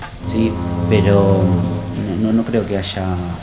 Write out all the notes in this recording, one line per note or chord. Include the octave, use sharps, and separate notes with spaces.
F2 G#2